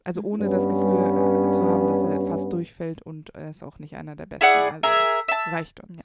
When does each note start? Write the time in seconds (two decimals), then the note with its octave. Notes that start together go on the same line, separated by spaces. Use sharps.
0.40 G2 B3 C#4
4.41 E4 G#4 D5 F#5
4.83 G#4 A#4 E5
5.28 E5 A5